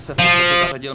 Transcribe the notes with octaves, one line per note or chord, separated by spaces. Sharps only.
F3